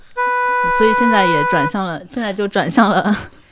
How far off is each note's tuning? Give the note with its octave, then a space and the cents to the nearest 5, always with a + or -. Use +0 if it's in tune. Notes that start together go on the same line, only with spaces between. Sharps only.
B4 +0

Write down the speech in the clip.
所以现在也转向了，现在就转向了